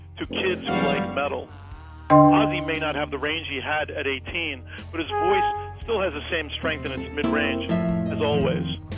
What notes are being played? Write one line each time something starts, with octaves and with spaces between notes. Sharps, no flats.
F1
E1 F#3 G3 F#4 F5
D3 D4 D#5 G5 C6
G#4
C3 C4
A4
A#3 C4 E4
A2 F3 E5
D#5
D#3 F3 C4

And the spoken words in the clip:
to kids who like metal. Ozzy may not have the range he had at 18, but his voice still has the same strength in its mid range, as always.